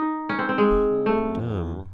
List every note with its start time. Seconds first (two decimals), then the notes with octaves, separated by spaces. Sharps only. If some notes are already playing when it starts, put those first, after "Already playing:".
Already playing: D#4
0.29 C#4
0.39 C4
0.49 C4
0.58 G#3
1.06 A3